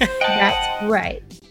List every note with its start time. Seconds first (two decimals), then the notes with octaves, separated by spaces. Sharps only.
0.02 C5
0.21 D#5 F#5 G5 A5